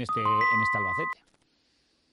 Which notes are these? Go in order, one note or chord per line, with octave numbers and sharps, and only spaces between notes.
D#6
C6
B6